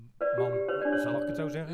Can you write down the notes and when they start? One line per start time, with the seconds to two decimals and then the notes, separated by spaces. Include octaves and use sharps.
0.21 B4 D5
0.38 G4
0.53 G4
0.68 B4 C#5
0.82 D4 D5
0.92 C#5